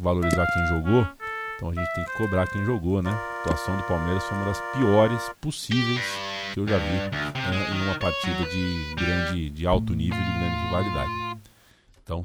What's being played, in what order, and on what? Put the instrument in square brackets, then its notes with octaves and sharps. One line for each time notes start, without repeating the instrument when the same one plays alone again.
[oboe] E5
F5
C#4
A4
E5
C5
[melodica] F4 A#4 D5
[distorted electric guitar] G4
G2
[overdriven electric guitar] G2
D2
C3
G#3
D#3
C#5
F#3
B4
G3
[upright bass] A2
[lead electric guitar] F4